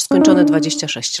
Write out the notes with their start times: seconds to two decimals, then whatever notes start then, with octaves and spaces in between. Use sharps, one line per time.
0.11 C#4
0.21 D#4
0.31 D4